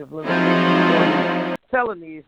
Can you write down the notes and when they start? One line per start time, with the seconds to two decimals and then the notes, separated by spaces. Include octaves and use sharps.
0.23 F3 F#3 G#3 C4 D#4 E4